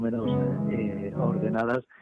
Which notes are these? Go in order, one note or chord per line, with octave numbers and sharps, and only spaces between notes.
F#2 C#3 G#3 B3
E3 G#3
D#3 F#3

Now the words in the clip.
menos eh, ordenadas